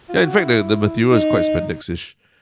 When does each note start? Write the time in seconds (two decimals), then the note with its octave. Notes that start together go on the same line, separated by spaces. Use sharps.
0.09 F4
0.24 F#4
0.39 E4
1.11 D#4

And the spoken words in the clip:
Yeah, in fact the, the material is quite spandex-ish